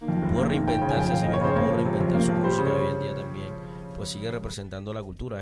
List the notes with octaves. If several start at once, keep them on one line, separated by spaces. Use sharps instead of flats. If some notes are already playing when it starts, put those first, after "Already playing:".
Already playing: D#3 A#3
F2
F1
A#3
D#3
G1 G5
C#3
G#5
F2 G5
G1 F5
G1 D#5
C#5
C#3 C5
A#3 C#5
F3
C3
F2
A#3
F3
G3 C5
C#3
C#5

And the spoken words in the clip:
pudo reinventarse a sí mismo, pudo reinventar su música hoy en día también pues sigue representando la cultura.